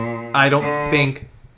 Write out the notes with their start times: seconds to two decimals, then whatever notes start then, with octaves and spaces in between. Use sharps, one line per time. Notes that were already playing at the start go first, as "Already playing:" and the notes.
Already playing: A#2
0.61 D3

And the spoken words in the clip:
I don't think.